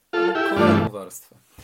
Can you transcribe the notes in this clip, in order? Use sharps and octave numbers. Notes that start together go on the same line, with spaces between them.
F4 A4
E4 G4
G2 E3 A3 D4 F4